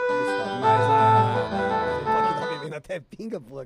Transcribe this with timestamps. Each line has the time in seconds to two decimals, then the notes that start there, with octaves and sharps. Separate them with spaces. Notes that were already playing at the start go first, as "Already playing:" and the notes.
Already playing: B4
0.09 D4
0.28 G4
0.45 G3
0.62 A2 A4
0.76 B4
0.81 B3
0.88 A4
0.99 A2
1.16 G3
1.34 E2 B4
1.52 G3
1.58 B4
1.70 E2 A4
1.82 B4
1.88 B2
2.05 D2 A4
2.24 F#3
2.41 B3 B4